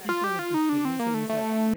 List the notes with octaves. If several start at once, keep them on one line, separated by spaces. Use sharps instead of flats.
F4
G4
F4
D#4
D4
C4
A#3
A3
A3